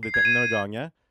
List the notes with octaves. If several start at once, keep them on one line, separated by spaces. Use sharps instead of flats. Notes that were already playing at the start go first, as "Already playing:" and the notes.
C7
G#6
D#7